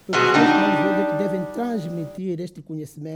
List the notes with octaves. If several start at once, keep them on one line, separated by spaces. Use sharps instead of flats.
B2 F3 F#3 F#4 G#4
G3 D4 D#4